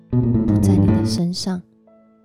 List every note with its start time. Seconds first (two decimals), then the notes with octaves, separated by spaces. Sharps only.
0.13 B2
0.23 A#2
0.34 A2
0.48 G#2
0.63 G2
0.77 G2
0.88 A2